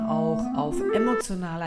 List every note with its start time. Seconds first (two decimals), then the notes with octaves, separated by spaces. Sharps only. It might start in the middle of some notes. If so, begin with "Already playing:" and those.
Already playing: A3
0.42 B3
0.52 C4
0.71 F4
0.80 G4
0.90 A4